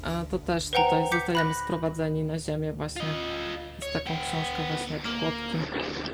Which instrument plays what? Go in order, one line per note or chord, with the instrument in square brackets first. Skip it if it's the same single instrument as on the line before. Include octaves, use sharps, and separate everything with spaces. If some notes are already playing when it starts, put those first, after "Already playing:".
[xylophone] B4 C5 F#5 G5 A#5
D6 G6 B6 C#7
B5 F#6 A#6
[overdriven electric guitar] F4 D#5
C#5
B3 G5
A#3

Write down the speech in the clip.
to też tutaj zostajemy sprowadzeni na ziemię właśnie przez taką książkę właśnie jak Chłopki.